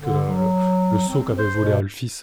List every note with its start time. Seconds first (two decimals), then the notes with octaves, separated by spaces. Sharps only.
0.02 D3
0.26 F#3
1.08 C4
1.38 C5
1.60 B2